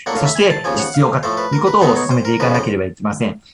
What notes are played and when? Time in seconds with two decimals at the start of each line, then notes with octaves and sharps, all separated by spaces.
0.06 A2 F#3 A#3 D4 F#5
0.17 F5
0.26 E5
0.35 G#5
0.50 A5
0.64 D#2 C#3 F3 G#5
0.79 F#5
0.94 F5
1.23 A2 F3 A3 C5
1.37 B4
1.53 A#4
1.67 B4
1.82 B2 F#3 B3 D#4 C5
1.96 C#5
2.11 C5
2.25 A#4
2.40 F2 C#3 F3 B4
2.55 C5